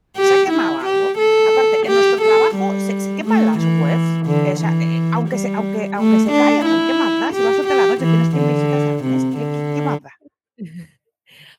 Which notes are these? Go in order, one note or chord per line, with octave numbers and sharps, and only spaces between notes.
G4
E4
G4
A4
G4
A4
G3
A3
E3
D3
E3
G3
A3
D4
E4
G4
G4
E3
D3
C3
D3